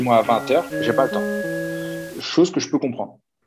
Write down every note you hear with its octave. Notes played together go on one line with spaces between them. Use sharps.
C#3 C#4
D#3 C#5
G#3
E3